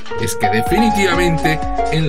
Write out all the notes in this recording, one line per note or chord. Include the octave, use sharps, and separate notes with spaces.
A#4
A#4 F#5
C#4 G#5
C#4 G#5
C#4 F#5
A#4 F5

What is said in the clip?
es que definitivamente en